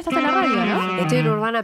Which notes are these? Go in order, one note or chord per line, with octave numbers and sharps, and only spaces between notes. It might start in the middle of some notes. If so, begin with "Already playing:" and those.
C4
C4
C4
A#3
G#3
F#3
D#3
D#3